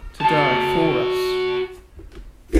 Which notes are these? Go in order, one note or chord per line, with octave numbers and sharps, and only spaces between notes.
F#4 A5